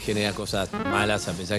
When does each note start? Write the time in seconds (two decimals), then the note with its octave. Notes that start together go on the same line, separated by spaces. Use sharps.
0.73 G#3
0.79 A3
0.85 C#4
0.91 F4